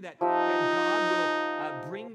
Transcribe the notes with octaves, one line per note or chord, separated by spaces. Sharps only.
F3 D#4 G4 E5